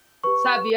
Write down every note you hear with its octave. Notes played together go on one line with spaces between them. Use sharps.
G4 B4 C#6